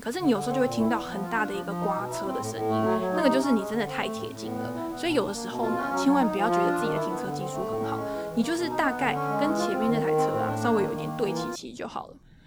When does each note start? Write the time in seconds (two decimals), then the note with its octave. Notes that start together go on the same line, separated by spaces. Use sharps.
0.19 D3
0.34 D3
0.49 C4
0.64 A#2
0.78 E4
0.93 B3
1.07 F3
1.22 F4
1.36 D4
1.51 F3
1.66 F3
1.81 D#4
1.95 B2
2.10 E4
2.25 C4
2.39 A2
2.54 A2
2.68 A3
2.83 F#3
2.98 F#3
3.13 D#4
3.27 C3
3.42 C#4
3.56 G#3
3.71 D3
3.86 C4
4.01 A3
4.15 A2
4.30 A2
4.44 B3
4.59 A#2
4.74 E4
4.88 B3
5.03 B2
5.18 D4
5.33 A#3
5.48 B2
5.62 F4
5.77 C#4
5.91 F#3
6.06 F#3
6.20 D#4
6.35 F3
6.50 F4
6.64 D4
6.80 D#3
6.94 E4
7.09 B3
7.23 D3
7.38 C4
7.52 A3
7.68 A2
7.82 C#4
7.97 G#3
8.11 E3
8.26 E3
8.41 A#3
8.55 B2
8.70 D#4
8.85 B3
8.99 D3
9.14 C#4
9.29 G#3
9.43 E3
9.59 F4
9.73 C4
9.87 D#3
10.03 D#3
10.17 C4
10.31 A2
10.46 D4
10.61 A#3
10.75 D#3
10.90 D#3
11.05 A#3
11.19 E3
11.34 F4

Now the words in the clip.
可是你有时候就会听到很大的一个刮车的声音，那个就是你真的太贴近了。所以有的时候呢，千万不要觉得自己的停车技术很好，你就是大概跟前面那台车啊稍微有一点对齐齐就好了。